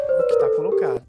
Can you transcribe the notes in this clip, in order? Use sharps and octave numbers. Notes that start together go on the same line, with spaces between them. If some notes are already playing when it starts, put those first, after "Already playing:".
Already playing: C#5 D5
C5
B4
A#4
A4
G4